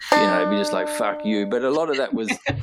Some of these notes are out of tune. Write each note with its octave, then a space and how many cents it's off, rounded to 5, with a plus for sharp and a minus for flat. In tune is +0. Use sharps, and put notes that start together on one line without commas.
D4 +35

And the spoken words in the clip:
you know, it'd be just like, fuck you. But a lot of that was